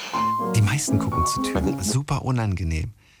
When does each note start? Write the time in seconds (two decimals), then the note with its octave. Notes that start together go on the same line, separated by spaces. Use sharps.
0.13 A2 C6
0.38 F#3 A#3 D4
0.63 G#2
0.87 E3 A3 C#4
1.12 B2 C#6
1.36 G#3 C4
1.61 C#3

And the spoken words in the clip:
Die meisten gucken zur Tür. Super unangenehm.